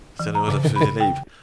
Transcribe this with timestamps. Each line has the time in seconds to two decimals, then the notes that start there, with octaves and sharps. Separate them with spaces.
0.19 E3
0.35 A#5
0.48 C#3
0.76 B5
1.00 G5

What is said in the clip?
see on Joosep Susi leib.